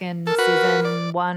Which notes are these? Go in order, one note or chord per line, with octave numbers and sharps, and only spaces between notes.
A4 A#4
F#4 B4
D5